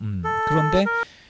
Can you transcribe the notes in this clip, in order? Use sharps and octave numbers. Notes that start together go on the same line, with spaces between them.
A4
A#4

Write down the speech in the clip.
음 그런데